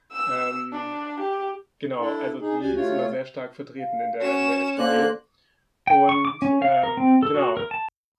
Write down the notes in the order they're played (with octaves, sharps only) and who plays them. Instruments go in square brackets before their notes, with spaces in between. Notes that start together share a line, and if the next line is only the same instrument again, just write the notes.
[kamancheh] E6
D4
G4
[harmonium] D4 E4 A4
[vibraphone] D4 [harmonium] D#4 G#4
[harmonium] D2 D5 G#5 [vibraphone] F#4 G4
[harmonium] A3 F4 C#5
[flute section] F5
[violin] C#4 E7 [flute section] F#4
[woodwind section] D3 A#3 [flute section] C5 D5 C6 [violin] F#6
[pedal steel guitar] G5
C#6
D6
C#4
F5
A#4
C4
A4
F#4
A#4
A5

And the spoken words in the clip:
Ähm, genau, also die ist immer sehr stark vertreten in der, in der SPD. Und ähm, genau.